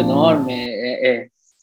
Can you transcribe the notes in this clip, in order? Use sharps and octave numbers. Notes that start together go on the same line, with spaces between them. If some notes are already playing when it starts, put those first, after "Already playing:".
Already playing: A#2 F3 A#3 D4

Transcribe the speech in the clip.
enorme. Eh, eh,